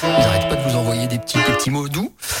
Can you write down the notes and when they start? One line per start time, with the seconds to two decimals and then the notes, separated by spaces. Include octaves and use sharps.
0.02 A2 E3 E4
1.34 D4 F4 G#4